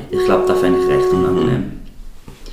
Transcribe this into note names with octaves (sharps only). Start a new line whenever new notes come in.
F#4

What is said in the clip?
Ich glaube, das fände ich recht unangenehm.